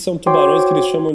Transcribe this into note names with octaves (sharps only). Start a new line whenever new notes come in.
F#4 C5 C#5 G5 C6 D6